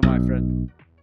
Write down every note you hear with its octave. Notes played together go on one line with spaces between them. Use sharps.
B1